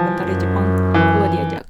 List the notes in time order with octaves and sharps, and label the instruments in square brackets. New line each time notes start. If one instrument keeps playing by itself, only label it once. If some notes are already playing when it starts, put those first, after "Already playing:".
Already playing: [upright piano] E3 F3
[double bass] F#2
[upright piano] E3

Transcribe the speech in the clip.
bentar di Jepang, gue diajak